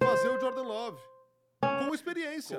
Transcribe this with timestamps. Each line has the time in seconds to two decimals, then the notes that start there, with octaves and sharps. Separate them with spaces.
0.01 C5
1.63 C#4